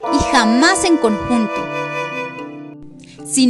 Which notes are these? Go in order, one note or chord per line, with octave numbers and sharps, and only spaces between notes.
A#3 E4 B4 D5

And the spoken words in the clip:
y jamás en conjunto. Sin